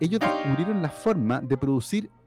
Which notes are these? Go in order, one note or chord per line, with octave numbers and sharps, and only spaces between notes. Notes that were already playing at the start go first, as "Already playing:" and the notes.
D4 D#4 G4 C#5 F5 C6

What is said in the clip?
Ellos descubrieron la forma de producir